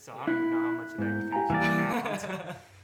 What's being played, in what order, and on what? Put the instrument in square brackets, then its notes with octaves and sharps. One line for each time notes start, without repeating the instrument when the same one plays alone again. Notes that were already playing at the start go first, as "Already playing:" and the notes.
[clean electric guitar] E4 [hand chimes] F#6
[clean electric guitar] G#2 [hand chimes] B3 E4 G6
[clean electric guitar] G4 A#5 [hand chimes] F5 G5 G#5
[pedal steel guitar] E3 A#3 D5 [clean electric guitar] G3 [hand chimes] A#4